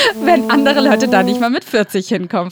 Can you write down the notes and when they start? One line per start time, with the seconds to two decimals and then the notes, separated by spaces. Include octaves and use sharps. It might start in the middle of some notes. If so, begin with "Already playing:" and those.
0.13 A3
0.75 A3
1.05 B3